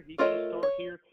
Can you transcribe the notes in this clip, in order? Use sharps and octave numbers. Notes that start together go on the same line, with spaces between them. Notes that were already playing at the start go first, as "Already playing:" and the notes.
A3 F4 A#4 C#5 D#5
C#5